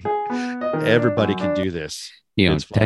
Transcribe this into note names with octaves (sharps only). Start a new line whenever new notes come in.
G#4
B3
D#5
D#3
D4
F#2
D4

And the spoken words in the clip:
everybody could do this You know, It's fine.